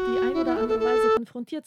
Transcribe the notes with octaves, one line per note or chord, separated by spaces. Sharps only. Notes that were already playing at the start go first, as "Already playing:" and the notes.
Already playing: F#4
E4
E4
A4
A4
A4